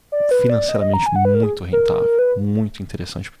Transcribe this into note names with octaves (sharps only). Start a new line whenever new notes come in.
D5
B4
D5
D#5
D#5
A#5
G#5
F#5
B4
A#4
G#4
A#4
B4